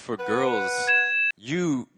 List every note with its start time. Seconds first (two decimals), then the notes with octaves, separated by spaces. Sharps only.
0.19 B4 F#5
0.87 G#6 E7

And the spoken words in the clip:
for girls, you